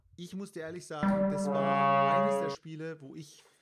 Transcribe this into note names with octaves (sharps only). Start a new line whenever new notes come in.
G3
C#3